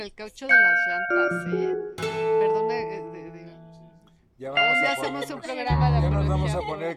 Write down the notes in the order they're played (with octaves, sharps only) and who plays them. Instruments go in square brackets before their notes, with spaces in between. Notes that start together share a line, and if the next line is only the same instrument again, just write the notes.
[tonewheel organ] F5 [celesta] F#6 G6 C#7
[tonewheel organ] F4 D5 F6
F3
F#4 G#4
[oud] E3 A4
[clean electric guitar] F5
[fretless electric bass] D2